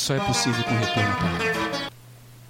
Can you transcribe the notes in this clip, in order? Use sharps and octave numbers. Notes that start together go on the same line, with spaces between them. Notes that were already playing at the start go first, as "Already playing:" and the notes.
G3
A#3
F4
G#3
F4
B3
E2
A3
G#2
C#4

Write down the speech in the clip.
só é possível com retorno à palavra.